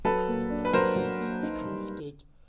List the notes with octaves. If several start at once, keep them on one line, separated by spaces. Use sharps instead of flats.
F#3 A4 B4
A#3
D4
B4
F#3 A#4 C5
F#3
A#3
D#4
G3